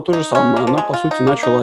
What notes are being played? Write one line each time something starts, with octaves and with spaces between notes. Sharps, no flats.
D#4
C#4
A#3
F3
G#3
F4
D#4
A#3
D#4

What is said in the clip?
то же самое. Она, по сути, начала